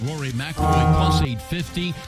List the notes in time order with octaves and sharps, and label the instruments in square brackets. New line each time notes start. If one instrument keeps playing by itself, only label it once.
[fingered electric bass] E2 [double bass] D#3 [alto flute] F#5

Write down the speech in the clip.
Rory McIlroy plus 850.